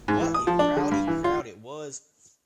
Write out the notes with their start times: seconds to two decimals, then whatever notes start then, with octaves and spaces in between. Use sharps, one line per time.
0.08 G#2
0.20 E3
0.34 D#6
0.47 F3
0.59 D4
0.77 D3
0.91 G2
1.08 E3
1.24 F4